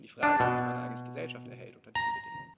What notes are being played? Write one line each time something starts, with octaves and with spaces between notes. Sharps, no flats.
D4
B2
A#5